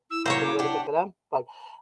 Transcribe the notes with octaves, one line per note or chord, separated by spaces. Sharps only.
E4 E6
A#2 F3 F#3 C5 C#5 A#5
D6
D4 G4 F#5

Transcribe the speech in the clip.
مفهوم ذلك الكلام؟ طيب.